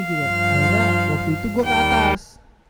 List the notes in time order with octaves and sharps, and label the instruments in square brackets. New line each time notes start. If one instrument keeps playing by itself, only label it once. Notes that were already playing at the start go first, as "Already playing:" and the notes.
Already playing: [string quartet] F5
G2 F3
D#2 D#3 G3 G5